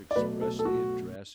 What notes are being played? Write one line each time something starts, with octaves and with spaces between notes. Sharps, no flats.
D5
B2 F#3 A3 B4
A4
A4
F#4